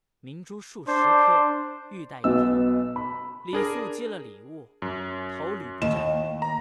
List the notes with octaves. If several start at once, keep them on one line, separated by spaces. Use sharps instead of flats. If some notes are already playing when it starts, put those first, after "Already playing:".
D4 C5
B1 B2 E6
B5
D4 G#4 A#4
F#2
D#2 E7
A#5